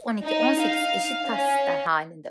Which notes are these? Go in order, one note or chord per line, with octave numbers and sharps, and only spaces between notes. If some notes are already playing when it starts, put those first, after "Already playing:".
D#4
F5
C#4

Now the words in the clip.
12, 18 eşit taksitler halinde